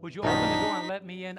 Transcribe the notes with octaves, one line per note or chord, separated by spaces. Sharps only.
A#1 F#2 D#3 D4 D#4 B6